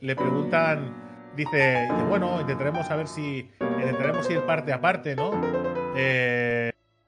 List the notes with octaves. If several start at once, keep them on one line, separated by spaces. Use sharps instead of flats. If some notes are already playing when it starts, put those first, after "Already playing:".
A#2 F#3 B3 D4 B5
A#5
A5
G#5
F#2 D3 F3 A#3 D#4
G5
B2 G3 A#3 C#5
C#5
C5
C#5
D5
C#5
C5
C5
A4
F2 D3 F3 A4
A#4
C5
C5
B4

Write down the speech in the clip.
Le preguntan, dice, dice, bueno, intentaremos saber si, intentaremos ir parte a parte, ¿no? Eh,